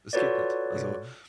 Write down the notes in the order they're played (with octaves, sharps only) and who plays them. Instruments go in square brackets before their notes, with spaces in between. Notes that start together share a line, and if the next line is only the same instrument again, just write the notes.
[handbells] F4 F#4 A4 B4 C#5 D5